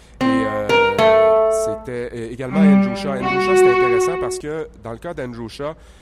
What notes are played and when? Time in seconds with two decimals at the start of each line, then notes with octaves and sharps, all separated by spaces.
0.21 C4
0.69 A#4
0.98 A3
2.50 G3
3.23 F#4